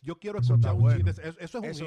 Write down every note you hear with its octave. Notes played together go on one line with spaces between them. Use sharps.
B2
A#2
G2
A#2
F#2